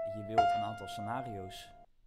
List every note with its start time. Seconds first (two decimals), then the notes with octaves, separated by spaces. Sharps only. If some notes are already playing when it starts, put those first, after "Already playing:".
Already playing: E5
0.38 F5